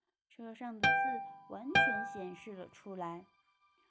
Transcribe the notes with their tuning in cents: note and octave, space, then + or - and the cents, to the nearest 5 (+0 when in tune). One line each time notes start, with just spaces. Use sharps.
G5 +10
G5 +25